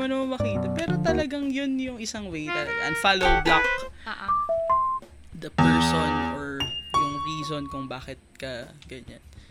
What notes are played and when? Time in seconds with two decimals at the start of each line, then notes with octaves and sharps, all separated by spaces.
0.40 G#2 D5
0.55 F#2 B2
0.88 D3 F3
1.08 D2 A#3 F#4
2.47 F4
2.66 A#4
3.21 G4 A4 C#5 F#5
3.46 E4 G#4 A4 B4
3.64 C5
4.29 D6
4.49 E5
4.70 C6
5.58 E2
6.60 F7
6.94 C#6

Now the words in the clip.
mo naman makita. Pero talagang yun yung isang way talaga. Unfollow, block Ah. the person or yung reason kung bakit ka ganyan.